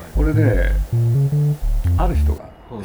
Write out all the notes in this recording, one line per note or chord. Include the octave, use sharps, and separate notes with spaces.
G#1
A2
G1
A#2
C#3
D3
D1
F2
F#1
D2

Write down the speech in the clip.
俺である人がはい。